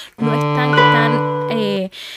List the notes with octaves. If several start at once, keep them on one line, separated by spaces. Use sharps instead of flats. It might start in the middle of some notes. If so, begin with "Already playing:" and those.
D3
B4 F#6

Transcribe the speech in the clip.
no están tan eh,